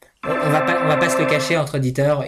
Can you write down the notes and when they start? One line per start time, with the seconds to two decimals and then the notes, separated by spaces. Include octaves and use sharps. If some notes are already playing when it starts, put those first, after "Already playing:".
0.23 C4 C5 D5 E5 A5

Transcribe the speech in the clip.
on, on va pas, on va pas se le cacher entre auditeurs.